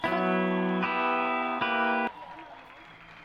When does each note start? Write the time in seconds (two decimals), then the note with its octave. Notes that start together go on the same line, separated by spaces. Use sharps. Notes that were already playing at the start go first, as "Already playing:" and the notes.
0.04 F#3 B3 E4
0.83 B3 E4 G4 B4
1.61 A#3 E4 G4 B4